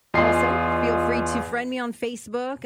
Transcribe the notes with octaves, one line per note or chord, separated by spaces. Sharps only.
E2 F4 D#5 G#5 C7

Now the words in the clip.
Also, feel free to friend me on Facebook.